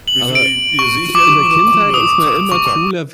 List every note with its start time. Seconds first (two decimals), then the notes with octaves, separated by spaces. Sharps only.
0.08 F#7
0.35 D7
0.79 C#6
1.15 D6
1.94 D#6
2.52 C#6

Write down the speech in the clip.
Wieso, Aber also ich werde In der Kindheit cooler, ist man Tag immer cooler,